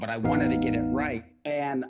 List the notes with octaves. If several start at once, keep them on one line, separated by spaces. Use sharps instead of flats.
A1 E2 B3 D#4 F5